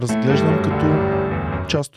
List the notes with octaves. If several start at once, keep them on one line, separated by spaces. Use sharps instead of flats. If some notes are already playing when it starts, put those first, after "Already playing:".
A2 A3
G2 G3 A3
F#2 F#3
D2 D3 G3
A1 A2
F#2
E2
F#2